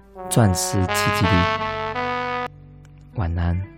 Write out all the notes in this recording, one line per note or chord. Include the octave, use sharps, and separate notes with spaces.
F#3
G#3
A3
A3
B3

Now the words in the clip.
钻石奇迹力。晚安。